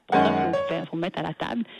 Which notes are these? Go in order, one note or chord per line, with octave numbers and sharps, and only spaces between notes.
F#2 D#3 G#3 C#4 F#5
C#5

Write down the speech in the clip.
Pour ça, faut faire, faut mettre à la table